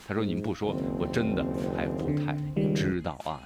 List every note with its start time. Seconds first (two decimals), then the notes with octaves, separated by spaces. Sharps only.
0.16 G#2
0.64 F#1 D#2 C4
2.08 D3
2.57 C#2 D#3 G3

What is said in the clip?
他说你们不说，我真的还不太知道啊。